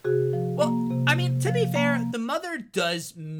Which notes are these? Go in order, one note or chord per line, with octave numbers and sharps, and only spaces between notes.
C3 F#4 G#4
F3
A#3
C3
C3
F3
A#3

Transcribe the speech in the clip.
Well, I mean, to be fair, the mother does.